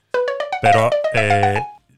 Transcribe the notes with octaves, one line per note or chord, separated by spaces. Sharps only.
B4
C#5
D5
F#5
F5
D#5
E5
D5
D#5
E5
F5
F#5
G#5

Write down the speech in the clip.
Pero eh,